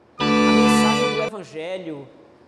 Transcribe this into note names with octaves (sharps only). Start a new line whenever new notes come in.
D2 D3 B4 D6